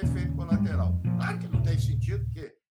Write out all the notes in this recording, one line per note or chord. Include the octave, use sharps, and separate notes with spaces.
D#2 A#2 C#3
C#2 G#2 G3 G#3
F2
A#2 F3
D2 A2 C3